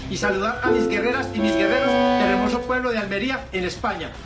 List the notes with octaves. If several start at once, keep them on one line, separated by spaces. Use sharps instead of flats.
B4 F#6
C4 F4 A4
E4 C#5 G5
B3